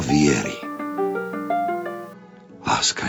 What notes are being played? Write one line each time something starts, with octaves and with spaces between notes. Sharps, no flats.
G5
A#4
D5
D4
D4
G4
A#4
D4
F5
F4
D5